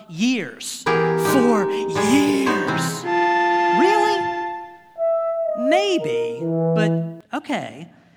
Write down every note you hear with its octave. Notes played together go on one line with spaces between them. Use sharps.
E3 B3 G4 G#4 A#4
G#3 D#4 G4
G3 G#3 G#4
B3 D#4 C5 C#5
C3 E3 C4
F4 A5
E5
D#5
A#4
E3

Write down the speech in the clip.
years. For years. Really? Maybe, but okay.